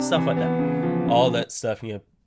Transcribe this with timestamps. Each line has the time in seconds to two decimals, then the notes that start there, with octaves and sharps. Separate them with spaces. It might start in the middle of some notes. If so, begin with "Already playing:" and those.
Already playing: C3 D4
0.13 E3
0.36 B3
0.59 C#3
0.83 F3
1.06 C#3